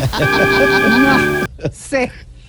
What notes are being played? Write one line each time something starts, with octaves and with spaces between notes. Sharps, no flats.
A#1 C3 G4 G5 G#5 D6
D2